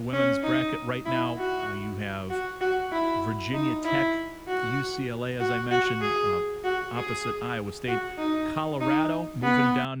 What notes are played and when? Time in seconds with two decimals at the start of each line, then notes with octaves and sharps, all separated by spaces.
0.13 C#4
0.44 D#4
1.06 E4
1.37 F#4
2.30 F#4
2.61 F#4
2.92 E4
3.53 D#4
3.85 E4
4.48 F#4
5.40 F#4
5.71 F#4
6.01 G#4
6.64 F#4
6.95 G#4
7.88 F#4
8.18 D#4
8.81 D#4
9.43 B3